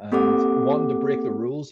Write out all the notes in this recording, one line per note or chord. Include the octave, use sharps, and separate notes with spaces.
A#3 C4 G4 A4 F#5 D6